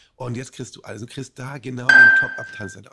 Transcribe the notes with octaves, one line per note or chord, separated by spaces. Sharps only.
G6